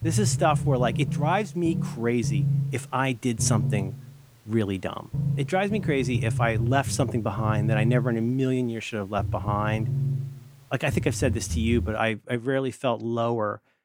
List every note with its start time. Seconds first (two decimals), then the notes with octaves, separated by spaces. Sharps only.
0.02 A#2
0.14 B2
0.25 C#3
0.37 D3
0.50 C#3 E3
0.60 D3
0.64 C#3 E3
0.79 D3 F#3
0.93 C#3 E3
1.08 C#3 E3
1.65 D3 F#3
2.23 C#3 E3
3.39 A#2 C#3
5.14 C#3 E3
5.70 D3 F#3
5.85 C#3 E3
5.99 B2 D3
6.14 A#2 C#3
6.29 C#3
6.38 B2
6.48 A#2
6.57 G2 B2
6.86 G2 B2
7.37 B2
7.44 A#2 C#3
9.18 F#2 A#2
9.47 G2 B2
9.61 A#2 C#3
9.76 A#2 C#3
10.91 G2 B2
11.21 F#2 A#2
11.50 E2 G2
11.69 E2 G2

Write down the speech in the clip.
This is stuff where like it drives me crazy if I did something really dumb. It drives me crazy if I left something behind that I never in a million years should have left behind. Like I think I've said this to you, but I I rarely felt lower